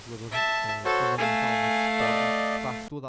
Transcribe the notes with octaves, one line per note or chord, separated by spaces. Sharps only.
E5 A5
F#4 A4 C5 C#5
A3 F5 G#5
D5 D#5